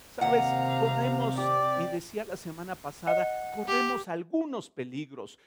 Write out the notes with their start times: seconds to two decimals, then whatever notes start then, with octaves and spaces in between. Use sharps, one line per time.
0.21 D#2 C3 F5 F#5 A#5
1.38 G4 D5
3.07 D#5 F#5
3.68 G4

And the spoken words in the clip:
Sabes, corremos y decía la semana pasada, corremos algunos peligros.